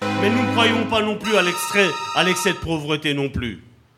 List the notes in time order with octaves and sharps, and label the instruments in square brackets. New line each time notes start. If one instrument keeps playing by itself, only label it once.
[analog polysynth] G#2 C4 B4
A#5 D#6 E6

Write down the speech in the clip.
mais nous ne croyons pas non plus à l'excès, de pauvreté non plus.